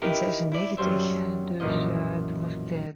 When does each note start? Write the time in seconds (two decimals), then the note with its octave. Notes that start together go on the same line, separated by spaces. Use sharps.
0.02 D#4 E4 G4 A#4 B4 D#5
0.52 E4 D5
0.77 F#2 F#3 G3 C5 E5
1.60 B1 F#2 A#2 E3 F3 D#5